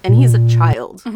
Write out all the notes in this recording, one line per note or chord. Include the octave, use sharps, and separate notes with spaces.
A#2
B2
A#2